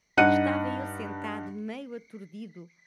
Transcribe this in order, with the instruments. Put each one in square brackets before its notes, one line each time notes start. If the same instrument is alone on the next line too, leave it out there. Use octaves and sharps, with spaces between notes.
[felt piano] G2 D#4 F#5 F#6 C#7 D#7